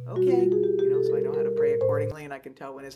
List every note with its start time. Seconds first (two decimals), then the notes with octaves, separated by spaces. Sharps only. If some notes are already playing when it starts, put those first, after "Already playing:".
Already playing: B2
0.16 G3 F#4
0.27 F4
0.39 G3 F#4
0.52 G#4
0.63 B2 G4
0.79 G4
0.87 B2
0.94 A4
1.06 A4
1.10 G3 A#4
1.34 G3 A#4
1.57 A2 A#4
1.81 A2 C5